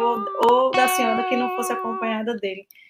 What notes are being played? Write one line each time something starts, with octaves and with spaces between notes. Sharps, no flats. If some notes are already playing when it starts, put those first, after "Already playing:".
Already playing: G4
F#4